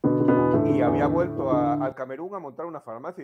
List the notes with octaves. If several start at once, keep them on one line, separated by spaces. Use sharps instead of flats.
B2 D3 B3
D3
B2 B3
E2
A2 D3 A3
D3
E2
D3
D3
E2
D3